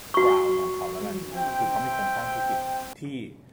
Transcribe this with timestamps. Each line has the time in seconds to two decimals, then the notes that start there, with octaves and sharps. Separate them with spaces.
0.14 F#4 C#6
1.33 C4 E5 G5